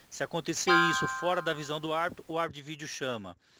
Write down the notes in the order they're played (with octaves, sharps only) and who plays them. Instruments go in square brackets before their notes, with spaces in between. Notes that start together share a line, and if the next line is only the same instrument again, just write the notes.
[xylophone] G5 C6 D#6 F6 G6 G#6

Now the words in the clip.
Se acontecer isso fora da visão do árbitro, o árbitro de vídeo chama.